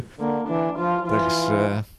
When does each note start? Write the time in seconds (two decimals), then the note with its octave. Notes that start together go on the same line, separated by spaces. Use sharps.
0.20 D3 A#3
0.49 E3 D4
0.78 F3 F4
1.06 E3 F4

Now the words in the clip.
Także,